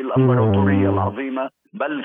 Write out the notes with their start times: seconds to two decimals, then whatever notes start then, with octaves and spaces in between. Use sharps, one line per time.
0.16 C3
0.27 B2
0.39 A2
0.50 G2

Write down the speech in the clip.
الإمبراطورية العظيمة بل